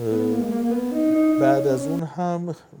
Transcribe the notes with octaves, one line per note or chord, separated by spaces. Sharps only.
B3
A#3
G#3
A#3
A#3
B3
D#4
D#4
D#4
C#4
C#4